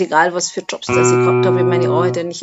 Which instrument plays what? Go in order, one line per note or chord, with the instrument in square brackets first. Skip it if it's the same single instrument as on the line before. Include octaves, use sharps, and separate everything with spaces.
[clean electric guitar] B2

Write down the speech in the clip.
egal, was für Jobs das ich gehabt habe, meine Arbeit ja nicht